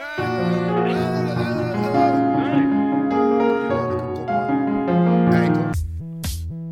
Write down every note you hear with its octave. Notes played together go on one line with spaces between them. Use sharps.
A#2 F#4
F3
F3
G#4
A#3 F#4
B2
B2
A#2
A#2
G#3
C#3 F4
C#3
C#3
C#3
G#3
C#3
A#3 G#4
A#3
A#4
A#3
B2 C#5
B2
B2
G#3 F5
C#3
G#3
F3
A#3
A#2
D#3